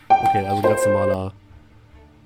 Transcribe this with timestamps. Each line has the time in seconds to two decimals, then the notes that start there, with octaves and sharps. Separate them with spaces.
0.10 G5
0.64 C5